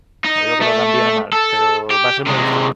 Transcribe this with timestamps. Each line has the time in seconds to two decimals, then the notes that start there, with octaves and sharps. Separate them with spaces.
0.25 D#4
0.62 A3
1.33 A4
1.90 G4
2.27 C3 G#3